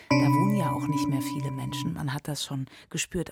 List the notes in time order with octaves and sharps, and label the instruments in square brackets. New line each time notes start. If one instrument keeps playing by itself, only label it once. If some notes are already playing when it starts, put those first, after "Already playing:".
[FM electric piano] C3 C#4 D4 B5